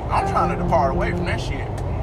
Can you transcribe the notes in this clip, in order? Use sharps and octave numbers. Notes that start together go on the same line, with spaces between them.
G#5
F3 G4 G5
F3
F3
F3
F3
F3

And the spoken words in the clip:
I'm trying to depart away from that shit.